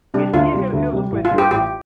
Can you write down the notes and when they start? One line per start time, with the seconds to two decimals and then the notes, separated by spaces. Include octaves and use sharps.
0.14 C3 G3 D4
0.33 D2 F4
0.53 C3 G3
0.73 D2
0.92 C3 G3
1.12 A1
1.25 F4
1.31 G2 G3
1.38 G4
1.51 A1 G4